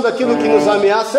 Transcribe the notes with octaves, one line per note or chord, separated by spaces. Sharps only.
G2 B2 D3